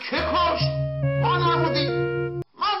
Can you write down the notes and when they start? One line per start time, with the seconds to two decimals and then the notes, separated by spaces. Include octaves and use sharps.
0.18 D#2 D#5
0.60 C#3 D#5
1.03 C#3 C#5
1.24 A#4
1.45 F4 A#4
1.67 C#5
1.88 F4 A#4